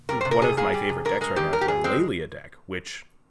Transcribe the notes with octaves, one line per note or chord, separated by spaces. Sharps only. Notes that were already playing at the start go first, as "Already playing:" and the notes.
G3 A#4
C3 C5
A#4
C3 G#4
A#3 G#4
G3
C3
G2 A#4
G#3 A#4
D#3 G4
G2 A#4
G4
G2 G#4
G#3 C4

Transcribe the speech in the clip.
one of my favorite decks right now is my Laelia deck, which,